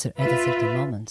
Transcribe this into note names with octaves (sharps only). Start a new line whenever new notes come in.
F4 B4 E5